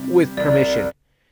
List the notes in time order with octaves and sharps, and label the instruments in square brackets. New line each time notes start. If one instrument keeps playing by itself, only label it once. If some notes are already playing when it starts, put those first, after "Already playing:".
Already playing: [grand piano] C3 G3
[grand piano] C2 [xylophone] D5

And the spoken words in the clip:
with permission